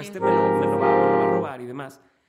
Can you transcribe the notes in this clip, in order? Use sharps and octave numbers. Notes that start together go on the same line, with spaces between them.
G#2 F3 C4 G4 A#4
G#2 F3 C4 G4 A#4